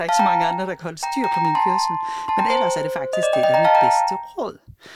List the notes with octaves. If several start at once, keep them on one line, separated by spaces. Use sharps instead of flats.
F5 A5
G5 A#5
G5 A#5
G5 A#5
G5 A#5
G5 A#5
A5 C6
A5 C6
G5 A#5
C5
D#5
D5
D#5 G5
D#5 G5
G5 A#5
F5 A5
G5 A#5